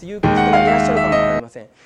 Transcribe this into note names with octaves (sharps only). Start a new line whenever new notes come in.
D#2 D#3 G#3 G5
F#5
F5
E5
E5
D#5